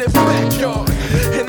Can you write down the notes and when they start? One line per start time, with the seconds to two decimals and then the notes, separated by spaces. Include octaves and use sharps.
0.14 D2 C#3 C#4 D#4 C#5 A#5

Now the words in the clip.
her backyard. And